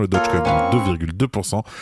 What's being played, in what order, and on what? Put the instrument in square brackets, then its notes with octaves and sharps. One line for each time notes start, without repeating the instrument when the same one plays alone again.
[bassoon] A#3 [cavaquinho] F4 [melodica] A4 A#4 C#5
[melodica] C4 C#6 [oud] C#4 B4 F5